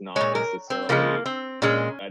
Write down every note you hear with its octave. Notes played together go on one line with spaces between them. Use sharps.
A#2 G#3 C#5
A#4
C4
C#3 F3 G#3 A#3
C4
A#2 G#3 C#4